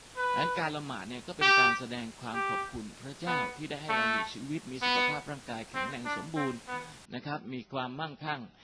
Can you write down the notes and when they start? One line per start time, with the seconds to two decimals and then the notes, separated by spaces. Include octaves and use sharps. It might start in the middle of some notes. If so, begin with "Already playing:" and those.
0.17 B4
1.41 G4
2.34 G4
3.27 B3
3.89 A3
4.82 B3
5.75 C4
6.05 D4
6.36 C4
6.68 B3